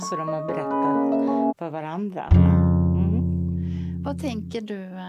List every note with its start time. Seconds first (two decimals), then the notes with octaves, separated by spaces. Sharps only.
0.02 C#6
0.27 D#5
0.48 C#3
0.71 B4
0.83 B4
0.94 A#3
1.12 E5
1.27 C#4
2.31 F2 C#3